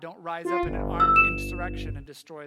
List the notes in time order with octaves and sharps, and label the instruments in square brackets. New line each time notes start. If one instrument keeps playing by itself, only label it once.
[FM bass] F4
G1
[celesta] E6
E7